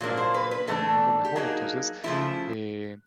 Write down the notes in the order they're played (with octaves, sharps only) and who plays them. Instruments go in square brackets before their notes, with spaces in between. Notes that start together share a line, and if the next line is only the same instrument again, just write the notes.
[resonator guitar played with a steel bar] A#2 F#3 A#3 D4
C5
B4
B4
E3 A3 D4 A4
G4
F#3 A#3 D#4 G#4
C#3 F3 A3 E4